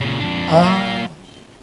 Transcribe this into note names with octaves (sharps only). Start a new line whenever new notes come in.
A#2 C#3
F2 D4
A#3 F4